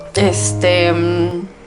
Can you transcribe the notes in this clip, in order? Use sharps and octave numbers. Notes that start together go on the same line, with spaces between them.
G#2